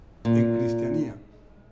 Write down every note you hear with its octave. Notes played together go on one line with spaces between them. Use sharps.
A#2